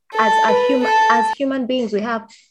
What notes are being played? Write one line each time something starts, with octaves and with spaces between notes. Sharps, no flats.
A4
B4
A4